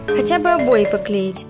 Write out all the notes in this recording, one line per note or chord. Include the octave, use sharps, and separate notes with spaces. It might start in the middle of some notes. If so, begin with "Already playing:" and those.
G#3 D4 G#4
E5
D5
C#5
D5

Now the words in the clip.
Хотя бы обои поклеить.